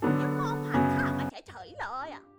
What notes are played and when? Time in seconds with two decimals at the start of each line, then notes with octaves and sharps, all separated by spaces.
0.02 D3 F#3 B3 D4 A4
0.74 F#2 C#3 F#3 B3